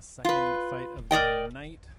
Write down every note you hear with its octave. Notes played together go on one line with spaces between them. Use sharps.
F4 B4
A#4 D5 D#5 G5